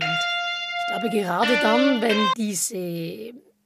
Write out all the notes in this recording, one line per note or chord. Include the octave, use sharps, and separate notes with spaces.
F5
D4
C5